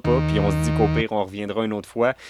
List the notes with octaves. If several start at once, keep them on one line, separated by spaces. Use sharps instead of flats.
D#2 D#3